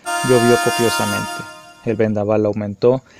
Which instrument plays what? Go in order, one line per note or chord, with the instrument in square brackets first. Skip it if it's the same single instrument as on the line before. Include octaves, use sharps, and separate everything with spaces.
[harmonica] D#4 F4 F5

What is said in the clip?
Llovió copiosamente. El vendaval aumentó